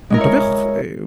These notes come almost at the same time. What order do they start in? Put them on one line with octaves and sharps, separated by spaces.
G#3 A#4 E4 C#5